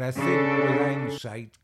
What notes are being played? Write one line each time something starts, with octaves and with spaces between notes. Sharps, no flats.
C#3 D4 A4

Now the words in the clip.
I think with hindsight,